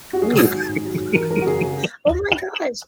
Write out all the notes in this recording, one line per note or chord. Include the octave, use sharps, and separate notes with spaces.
F#4
F#3 G#4
G#2
D#3
G#2
F#3
G#2
E3 A#4
F#2 A#4
F#4
C#3 G#4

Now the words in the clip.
oh my gosh!